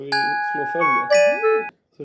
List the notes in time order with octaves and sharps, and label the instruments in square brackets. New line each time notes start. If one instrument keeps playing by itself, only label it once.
[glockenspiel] G#5 F#6 G#6
[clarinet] C#6
[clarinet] D5 [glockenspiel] G#6 B6 D#7
[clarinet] A4